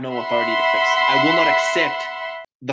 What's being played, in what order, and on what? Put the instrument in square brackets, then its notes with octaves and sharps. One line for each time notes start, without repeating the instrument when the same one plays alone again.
[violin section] E5 F#5 B5 C6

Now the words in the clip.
no authority to fix. I will not accept the